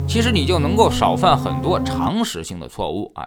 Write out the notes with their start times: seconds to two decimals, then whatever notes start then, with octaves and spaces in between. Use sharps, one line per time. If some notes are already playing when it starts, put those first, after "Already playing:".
Already playing: F2 C#3
0.11 F3
0.57 B3
1.01 E2 C#3
1.47 C4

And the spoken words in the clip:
其实你就能够少犯很多常识性的错误啊。